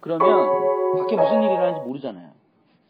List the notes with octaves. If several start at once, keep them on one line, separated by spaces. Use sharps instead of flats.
F#4 G#4 C#5 B5 C#6
B4 C#5 D#5 G#5 A#5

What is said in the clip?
그러면 밖에 무슨 일이 일어나는지 모르잖아요.